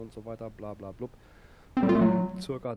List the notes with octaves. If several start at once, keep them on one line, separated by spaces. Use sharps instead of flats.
C4
G3
F4
A3
F#3